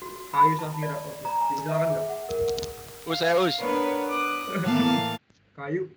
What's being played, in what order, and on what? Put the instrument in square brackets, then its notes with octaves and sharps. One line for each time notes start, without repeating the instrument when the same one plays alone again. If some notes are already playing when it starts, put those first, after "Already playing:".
[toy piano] F#4
B5
A5
D5
A#5
G#5
E5
G#4
F#5
A#4
[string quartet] F5
B3 D4 A#4 B4 C#5
D6 D#6 F#6
A2 E3 A#3 F5 A5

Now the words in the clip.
Kayu Safira, oke. Dipersilakan nggak? Us saya Us. Kayu,